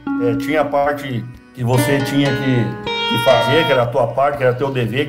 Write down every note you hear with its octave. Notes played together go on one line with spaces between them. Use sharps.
C#4
A#3 D4
G#3
G#3 G#4
A#4
A#3 E5